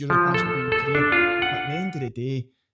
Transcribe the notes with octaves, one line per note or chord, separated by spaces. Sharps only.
F3
A4
A4
D4
F4
F#5